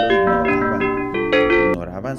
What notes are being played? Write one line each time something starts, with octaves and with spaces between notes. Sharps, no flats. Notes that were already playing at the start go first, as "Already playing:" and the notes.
Already playing: D5 F5
G4
A#3
D4 G4
A#3
D4 G4
D4
F4 A4
D4 A4 C5
F4 A4